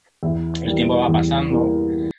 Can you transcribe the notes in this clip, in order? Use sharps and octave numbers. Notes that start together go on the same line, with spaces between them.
E2 E5
E3 G3 A#3
E2
E3 G3 A#3